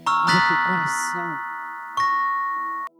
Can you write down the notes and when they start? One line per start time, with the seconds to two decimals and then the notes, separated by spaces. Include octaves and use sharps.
0.06 A#5 C#6 E6 F6
0.27 A#5 D#6 F#6 A6 B6 F#7
1.97 C#6 A#6